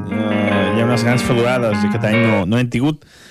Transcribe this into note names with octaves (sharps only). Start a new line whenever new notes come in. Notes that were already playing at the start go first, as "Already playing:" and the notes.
Already playing: G#2
A#3
G3
C#5
G#2 G#4 C5
G#2
A#3
G3
C2
C2
G#3
A#2
C2 A#4 C#5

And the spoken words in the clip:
Uh, hi ha unes grans fredurades i aquest any no, no hem tingut